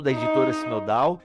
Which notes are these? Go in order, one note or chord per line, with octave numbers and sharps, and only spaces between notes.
D#4